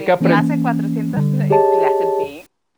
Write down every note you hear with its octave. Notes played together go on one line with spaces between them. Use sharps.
E3 A#3 C#4
D3 G3
G4 G#4 C#5 D#5 A5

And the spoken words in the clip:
que qué aprend- clase 400, eh, clase B.